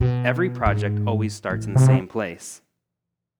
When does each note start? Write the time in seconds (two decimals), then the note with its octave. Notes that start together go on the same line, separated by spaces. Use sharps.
0.01 B2
0.66 G#2
1.50 A1
1.75 C3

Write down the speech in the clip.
Every project always starts in the same place